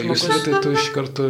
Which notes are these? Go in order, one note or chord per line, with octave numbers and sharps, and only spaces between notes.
A4
G4
A4